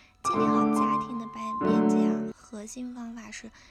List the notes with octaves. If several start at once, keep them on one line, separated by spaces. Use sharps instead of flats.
D6
D3 A3 C6
D6
C6
D3 F#3 A3